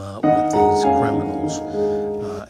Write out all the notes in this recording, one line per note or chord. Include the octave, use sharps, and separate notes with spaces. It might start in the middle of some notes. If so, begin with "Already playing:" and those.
D#3 D#5 F#5
G#3 F#5 A#5
C#4 F5 G#5
D#3
D#3
G#3